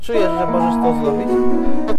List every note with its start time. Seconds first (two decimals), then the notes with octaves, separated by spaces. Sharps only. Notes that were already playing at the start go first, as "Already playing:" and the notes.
0.14 E4 D#5
0.36 F#5
0.48 A#3
0.60 G#5
0.82 D#4 F#5
1.04 G#4
1.16 B3
1.28 F#4
1.50 C#4 E4
1.73 D#4